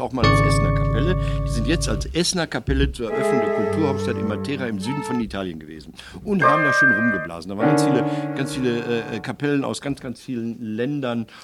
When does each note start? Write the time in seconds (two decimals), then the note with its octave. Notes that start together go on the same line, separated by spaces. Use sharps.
0.22 G#1 C#3 D5 C#6 C#7
3.09 G#3 G#4 A4 E5
3.69 G2
4.85 A4 A#5
6.41 C5 D5 D#5
7.60 D3 D#3 C#4 D4 A#4